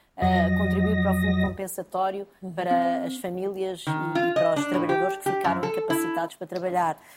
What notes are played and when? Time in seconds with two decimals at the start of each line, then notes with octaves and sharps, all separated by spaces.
0.22 F2 F#3 D#5 A#6
2.71 C4
3.87 D#3
4.15 F4
4.36 D#5
4.56 D4
4.74 A2
4.89 G4
5.26 G4
5.44 F#2
5.63 A4
5.90 E4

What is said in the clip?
uh, contribuir para o fundo compensatório uhum. para as famílias e, e, para os trabalhadores que ficaram incapacitados para trabalhar.